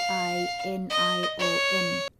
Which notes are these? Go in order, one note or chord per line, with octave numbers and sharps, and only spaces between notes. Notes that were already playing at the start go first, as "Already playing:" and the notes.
Already playing: F5
D#5
C#5